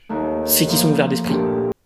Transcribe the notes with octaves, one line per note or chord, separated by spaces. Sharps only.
D#2 D#3 A3
A2 F3 A#3
A#2 A3 D4 G4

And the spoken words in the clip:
c'est qu'ils sont ouverts d'esprit.